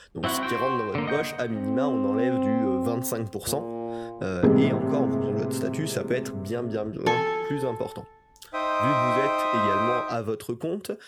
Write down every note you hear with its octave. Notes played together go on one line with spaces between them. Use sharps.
C4 E4 F#4 F#5
F#4 C5 G5
D3 A#3
D#5 F#5 G6
C4
A#2
A2 C3 E3 G3 G#3 A#3
A4 G#5
D#4 C5 E5 G5 D#6